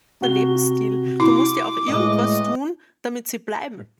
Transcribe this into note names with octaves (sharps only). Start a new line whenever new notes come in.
C3 F#4 G7
E4 D6
A2 G#3 B3 D#5